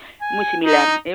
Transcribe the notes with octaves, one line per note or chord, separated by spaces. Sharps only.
G#5
D#4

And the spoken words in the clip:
Muy similar, ¿eh?